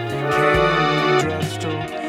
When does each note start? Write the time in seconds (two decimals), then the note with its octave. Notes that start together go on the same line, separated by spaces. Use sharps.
0.19 F#4 A4 D5 F#5 D#6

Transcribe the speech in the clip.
candy drugstore,